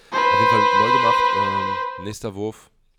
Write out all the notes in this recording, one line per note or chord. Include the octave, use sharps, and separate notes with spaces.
B4 C5